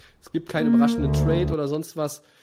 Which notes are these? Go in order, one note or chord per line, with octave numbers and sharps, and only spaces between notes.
A#3
D2